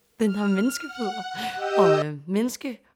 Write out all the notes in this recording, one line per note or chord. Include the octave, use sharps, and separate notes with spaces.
F6
F#5
G4 D#5 E6 G6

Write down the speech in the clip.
den har menneskefødder. Og øh, menneske...